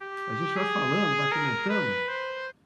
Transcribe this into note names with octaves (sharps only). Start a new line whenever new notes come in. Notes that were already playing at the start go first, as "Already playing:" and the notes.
Already playing: G4
G#4
A#4
B4
C5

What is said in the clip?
A gente vai falando, vai comentando.